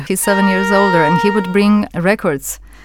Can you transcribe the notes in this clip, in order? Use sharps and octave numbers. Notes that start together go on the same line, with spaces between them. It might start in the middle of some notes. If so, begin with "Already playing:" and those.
A#4 A#5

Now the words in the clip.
He's seven years older, and he would bring records